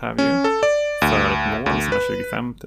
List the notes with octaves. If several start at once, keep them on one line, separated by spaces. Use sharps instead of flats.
C#4
A4
D5
D2
D2
B4